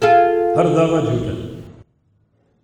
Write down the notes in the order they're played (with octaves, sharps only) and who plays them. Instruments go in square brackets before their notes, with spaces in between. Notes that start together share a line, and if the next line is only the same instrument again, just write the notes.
[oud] F4 G#4 A4